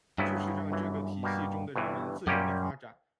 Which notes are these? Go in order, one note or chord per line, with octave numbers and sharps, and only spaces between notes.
D2 G2 C#3 F#3 B3 E4
G1 F#2 E3
B2 G3 A#3
G1 G2 E3
F#2 A#2 G3 A#3 C#4 G4